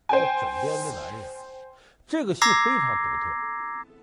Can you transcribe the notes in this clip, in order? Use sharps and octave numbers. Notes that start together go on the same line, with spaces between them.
C5 G5 G#5
A#5 D6 E6 G#6 A#6 C7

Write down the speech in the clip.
叫《枕边的男人》。这个戏非常独特。